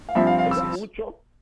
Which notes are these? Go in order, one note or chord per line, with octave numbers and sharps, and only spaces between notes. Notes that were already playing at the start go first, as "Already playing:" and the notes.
F5
G2 F3 C4 E5
F5
F5
E6